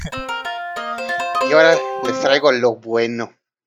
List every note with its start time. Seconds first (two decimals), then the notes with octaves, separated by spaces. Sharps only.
0.12 C4 C5
0.29 A#4
0.45 F4 A#4
0.76 A#3 D#5
0.98 C5
1.09 F4
1.20 C5
1.35 D#5
1.41 C4 C5
1.73 G4
2.05 C4